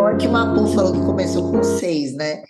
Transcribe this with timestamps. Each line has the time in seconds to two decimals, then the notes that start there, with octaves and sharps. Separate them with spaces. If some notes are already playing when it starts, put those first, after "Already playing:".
Already playing: F3 G#3 C5
0.12 F#2
0.32 F#2
0.52 F3
0.73 G#3
0.93 F#2
1.13 F#2
1.34 F3
1.54 G#3 A#4